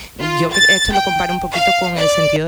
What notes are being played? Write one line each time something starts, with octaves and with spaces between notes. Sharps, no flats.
F4
A6
G5
F5
D5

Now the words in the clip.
yo esto lo comparo un poquito con el sentido